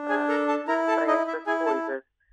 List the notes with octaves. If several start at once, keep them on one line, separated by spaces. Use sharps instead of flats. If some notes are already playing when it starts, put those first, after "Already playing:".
Already playing: D4
G#4 G#5
A4 A#4 A#5
A4 A5
E4 A#4 A#5
A4 A5
D#4 E4 D#5
E4 E5
E4 G#4 G#5
A4 A5